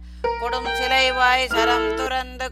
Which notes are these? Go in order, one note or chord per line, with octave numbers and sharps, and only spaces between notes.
A#4
G5
E4 A4 F6 F7